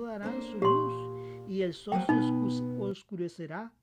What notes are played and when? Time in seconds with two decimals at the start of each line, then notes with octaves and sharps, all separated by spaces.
0.23 A#3 D4 C5
0.62 A#2 G4 C6
1.92 F3 F#3 A#3 G5
2.09 B2 B3 D#4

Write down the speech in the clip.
darán su luz, y el sol se oscurecerá